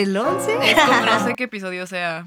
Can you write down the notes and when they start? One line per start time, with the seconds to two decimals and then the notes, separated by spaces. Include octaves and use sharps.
0.24 A#2 F3 C#4 C#5
0.53 A#2 F3 C#4 D#5
0.68 F5
0.83 A#2 F3 C#4 D#6
1.12 A#2 F3 C#4 F6